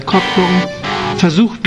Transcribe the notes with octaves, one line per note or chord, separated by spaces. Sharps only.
D3 B3 A#4 G5 C6
D5
G2 D3 F#4 G#4 G5